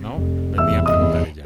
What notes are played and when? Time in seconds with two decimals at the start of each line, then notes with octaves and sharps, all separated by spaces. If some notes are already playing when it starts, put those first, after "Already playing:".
Already playing: C3
0.17 F1
0.58 E2 E5 E6
0.86 D#5 D#6
1.00 E2